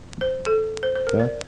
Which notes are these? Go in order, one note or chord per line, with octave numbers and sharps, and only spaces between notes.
C5
A4
C5
C5
A#4
D5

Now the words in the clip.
Tá?